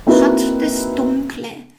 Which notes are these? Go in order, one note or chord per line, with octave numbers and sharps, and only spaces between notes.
A#3 C4 D#4 E4 F#4 B4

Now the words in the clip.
hat das Dunkle,